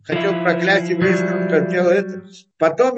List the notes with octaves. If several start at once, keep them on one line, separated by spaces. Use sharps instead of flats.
F3 E4
F#3 G3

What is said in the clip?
хотел проклясть еврейский народ, хотел это. Потом